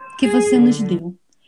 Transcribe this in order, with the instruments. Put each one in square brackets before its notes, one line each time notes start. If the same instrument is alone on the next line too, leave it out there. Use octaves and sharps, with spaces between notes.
[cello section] G#4
D3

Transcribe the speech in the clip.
que você nos deu.